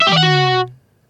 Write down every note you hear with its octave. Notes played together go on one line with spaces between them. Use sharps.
E5
G4
D5
F#5
F#4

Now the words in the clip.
嗯